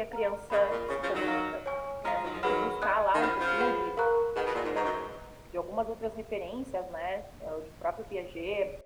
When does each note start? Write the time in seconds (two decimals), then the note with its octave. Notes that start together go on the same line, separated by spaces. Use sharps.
0.12 F5 A#5 F6
0.50 C#3 A#4 F5 B5
0.70 A#2
0.89 C#3 C#5 G#5 C#6 F6
1.02 C#3 F3
1.15 D#3 F#3
1.27 F5 A#5 F6
1.66 C#5 G#5 C#6 F6
2.04 F3 G#3 F5 A#5 F6
2.14 F3 G#3
2.24 D#3 F#3
2.33 F3 G#3
2.43 D#3 F#3 G#4 B4 F#5 B5 F6
2.82 D#5 G#5 D#6 F#6
3.14 D#3
3.20 C#3 F3 F#5 B5 F6
3.39 C#3 F3
3.58 G#4 B4 F#5 B5
3.97 A#4 F5 A#5 C#6 F#6
4.35 B2 D#3 G#4 B4 F#5
4.46 B2
4.55 A#2
4.64 G#2
4.75 G#2 B4 D#5 A#5 C#6
4.84 F#2